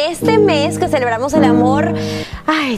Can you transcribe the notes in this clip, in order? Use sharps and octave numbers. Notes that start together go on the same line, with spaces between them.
G#2 D#3 A#3
G#2 D#3 A#3 D#4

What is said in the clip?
este mes que celebramos el amor, ay,